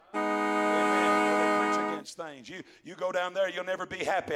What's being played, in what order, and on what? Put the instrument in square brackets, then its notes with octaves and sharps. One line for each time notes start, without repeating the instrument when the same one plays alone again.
[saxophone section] G#3 B3 D#4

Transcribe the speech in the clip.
Amen. Where they preach against things. You, you go down there, you'll never be happy.